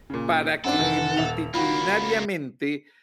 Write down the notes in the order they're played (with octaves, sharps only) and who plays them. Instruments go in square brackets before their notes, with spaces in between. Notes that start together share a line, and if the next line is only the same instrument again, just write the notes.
[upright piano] A#2 C#3
[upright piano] F#2 C4 D4 [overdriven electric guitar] A4 [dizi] F#5
[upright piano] F1 D#3 E3
D#1 E5 F7
[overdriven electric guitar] C#2 A#3 [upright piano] F4 F#4 [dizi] B5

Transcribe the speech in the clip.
para que multitudinariamente